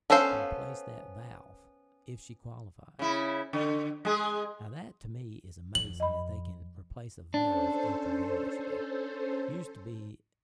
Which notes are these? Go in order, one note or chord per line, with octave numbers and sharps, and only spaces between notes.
B3 C#4 A4 C5 F5
C#3 E4
D3
G#3 G#4
F2 F#7
D#5 B5
C#4 D4 A4 C5